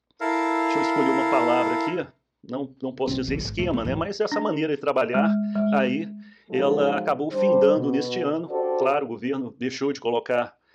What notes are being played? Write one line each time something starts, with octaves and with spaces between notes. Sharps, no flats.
E4 A4 A#4 F5
C2 B2 C4
E1 A#1 B2 D3
G#1
C#2 A#2 A3
A#1 A3
D1 G#2 E3 F#3
D4
G#3
G#3
F3 F#3 G#3 D#4 F4 A4
G3 D4 C5
B2
D4 F#4 G4 A4 C5 D5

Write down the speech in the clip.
deixa eu escolher uma palavra aqui, não, não posso dizer esquema, né? mas essa maneira de trabalhar aí, ela acabou findando neste ano. Claro, o governo deixou de colocar